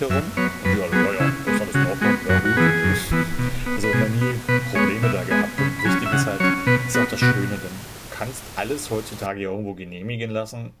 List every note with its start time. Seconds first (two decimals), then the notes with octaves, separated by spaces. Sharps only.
0.10 F#2 E5
0.37 F#3 B3 C#5
0.65 F#2 B4
0.92 F#3 B3 G#4
1.20 C#3 E4
1.47 G#3 B3
1.74 C#3 F#4
2.01 G#3 B3 F#4
2.29 F#2 F#4
2.45 F#4
2.57 E3 B3 G#4
2.84 F#2
3.11 E3 B3
3.39 B2
3.66 B3
3.84 B4
3.93 B2 G#4
4.21 B3
4.48 B2 B4
4.75 G#3 B3 C#5
5.02 B2 E5
5.31 G#3 B3 G#5
5.58 C#3 B5
5.79 B5
5.85 F#3 C#4 G#5
6.06 E5
6.12 C#3 F#5
6.40 F#3 C#5
6.44 C#4
6.67 B2 B4
6.95 B3 F#4
7.22 B2 F#4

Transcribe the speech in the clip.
herum. Und die alle, ja, ja, ist alles in Ordnung, ja gut. also noch nie Probleme da gehabt. Und wichtig ist halt, ist ja auch das Schöne, denn du kannst alles heutzutage irgendwo genehmigen lassen.